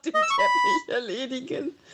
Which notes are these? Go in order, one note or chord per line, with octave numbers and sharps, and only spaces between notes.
D#5
E6
C#6
B5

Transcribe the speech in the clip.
dem Teppich erledigen.